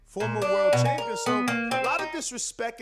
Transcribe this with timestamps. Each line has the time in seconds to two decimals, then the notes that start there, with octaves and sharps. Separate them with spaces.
0.20 A#2
0.42 D4
0.73 B2
0.85 C#4
0.98 A#4
1.26 B3
1.48 A#3
1.71 C4
1.84 C5
1.99 D#4